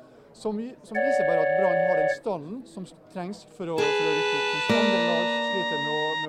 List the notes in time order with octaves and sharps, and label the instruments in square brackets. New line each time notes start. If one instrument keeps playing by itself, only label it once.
[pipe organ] C#5 D5 F#5
[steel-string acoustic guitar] G#4 [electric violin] B4 A5
[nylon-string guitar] A#3 [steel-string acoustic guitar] D5 [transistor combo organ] A#5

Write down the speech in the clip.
Som, som viser bare at Brann har den stallen som trengs for å, for å rykke opp. Mens andre lag sliter med å, med